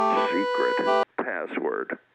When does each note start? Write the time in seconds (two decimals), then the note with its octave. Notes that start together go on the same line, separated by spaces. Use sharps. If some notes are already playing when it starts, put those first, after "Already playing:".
Already playing: A3 G4
0.16 B4
0.87 A3 G4